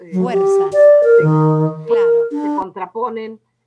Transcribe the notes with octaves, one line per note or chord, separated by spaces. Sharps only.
F#3
G4
D5
A#4
D#3
A#4
D4